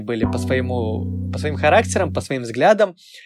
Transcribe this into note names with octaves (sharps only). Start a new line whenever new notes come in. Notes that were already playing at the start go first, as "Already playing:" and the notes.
F#2 B3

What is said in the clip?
были по, своему, по своим характерам, по своим взглядам,